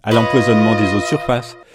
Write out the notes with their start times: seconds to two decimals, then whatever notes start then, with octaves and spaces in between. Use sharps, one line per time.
0.11 F4 B4 C#5 D#5 B5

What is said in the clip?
à l'empoisonnement des eaux de surface